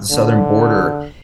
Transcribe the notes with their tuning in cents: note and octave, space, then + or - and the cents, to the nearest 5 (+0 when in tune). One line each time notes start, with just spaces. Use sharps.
D3 -5